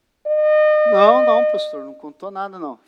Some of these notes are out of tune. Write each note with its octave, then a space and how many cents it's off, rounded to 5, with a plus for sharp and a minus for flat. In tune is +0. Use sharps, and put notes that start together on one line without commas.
D#5 -35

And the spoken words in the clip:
Não, não, pastor, não contou nada não.